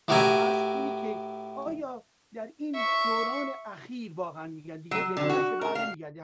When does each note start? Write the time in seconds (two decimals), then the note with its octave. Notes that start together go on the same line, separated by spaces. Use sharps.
0.08 A2 F#4 G4 A#4 E5 G#5
2.74 E5 C#6
4.91 F#3
5.17 D3
5.30 F#4
5.61 A#4
5.75 F5